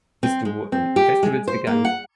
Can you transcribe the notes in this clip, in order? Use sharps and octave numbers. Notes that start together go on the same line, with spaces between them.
C4
G#3
C4
G4
G#3
C5
A#3
F#5